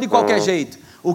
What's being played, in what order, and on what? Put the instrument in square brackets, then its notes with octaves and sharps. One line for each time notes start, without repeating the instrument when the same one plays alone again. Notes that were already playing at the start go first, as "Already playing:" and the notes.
[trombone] G#2